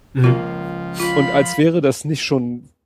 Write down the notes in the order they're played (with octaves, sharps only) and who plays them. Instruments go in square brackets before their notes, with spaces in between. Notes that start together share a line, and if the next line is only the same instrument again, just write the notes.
[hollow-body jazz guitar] C#2 A#3 [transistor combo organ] F3 [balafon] F4
[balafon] F4 [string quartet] F5 B5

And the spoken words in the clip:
Mhm. Und als wäre das nicht schon